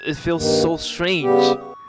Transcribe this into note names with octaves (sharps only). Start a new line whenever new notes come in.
G2 D#3 A#3
C#3 G3 B3 G4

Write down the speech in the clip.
It feels so strange